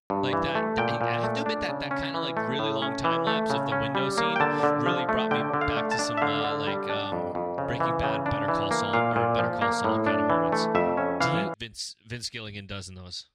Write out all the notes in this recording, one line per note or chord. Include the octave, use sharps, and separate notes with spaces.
G2
E3
A3
A#2 G5
A#2
A3
D4
C#3
C#4
E3
A3
A2
C#4
E3
A3
C#3
C#4
G3
A#3
G5
D3 A5
D3
F3
A3
D3 G5
D3
F5
A3
A5
D4
E5
D3 F5
D3
G3
D4
F2
F2
C#3
E3
C#3
D4
E3
A#3
A#2 F5
A#2
F3
A#3
A2
D4
E3
A3
F2 E5
C#4
E3 F5